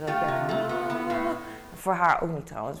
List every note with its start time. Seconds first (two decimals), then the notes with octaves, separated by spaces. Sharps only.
0.07 A3 F4 G4
0.28 C3
0.49 A3
0.69 B3
0.90 B3
1.10 A2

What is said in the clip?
Dat ik denk van, ah, voor haar ook niet trouwens.